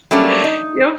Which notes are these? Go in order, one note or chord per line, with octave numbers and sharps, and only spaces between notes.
F#3 G3 A3 A#3 C#4 D4
D#4